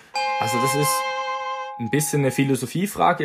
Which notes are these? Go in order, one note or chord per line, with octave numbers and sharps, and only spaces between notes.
C5 G#5 C6